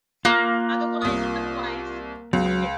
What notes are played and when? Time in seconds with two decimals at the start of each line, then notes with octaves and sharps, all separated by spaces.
0.25 A#3 F4 F#6
1.02 C2 D#6
2.33 C#2 F#3